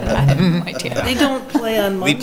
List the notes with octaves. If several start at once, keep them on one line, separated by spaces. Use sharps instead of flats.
A3
C#3
E3
B3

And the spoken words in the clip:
have no idea. They don't play on We Monday.